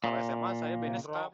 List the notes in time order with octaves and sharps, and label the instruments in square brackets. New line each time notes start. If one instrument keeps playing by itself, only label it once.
[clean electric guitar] A#2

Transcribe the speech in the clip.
Kalau SMA saya bandnya Band ska, rock.